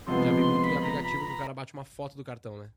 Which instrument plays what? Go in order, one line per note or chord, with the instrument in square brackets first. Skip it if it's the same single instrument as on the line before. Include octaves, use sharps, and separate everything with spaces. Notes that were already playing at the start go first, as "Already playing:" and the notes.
[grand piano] C3 F3 G#3 B3 [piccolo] C6
[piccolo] B5
A#5
B5
A#5